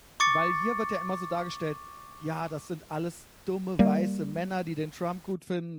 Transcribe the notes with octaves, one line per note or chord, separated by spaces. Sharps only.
C#6 D6 A6 C#7
G3 A#3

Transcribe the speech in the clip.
weil hier wird ja immer so dargestellt, ja, das sind alles dumme weiße Männer, die den Trump gut finden.